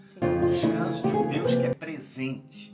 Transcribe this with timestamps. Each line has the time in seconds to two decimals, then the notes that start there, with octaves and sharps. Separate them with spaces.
0.22 F2 C#3 F3 F4
0.42 F4
0.62 C#3 E3 A3 E4
1.03 C#3 E3 A3 G4
1.13 G#4
1.24 G#4
1.34 A4
1.44 C3 F3 A#3 B4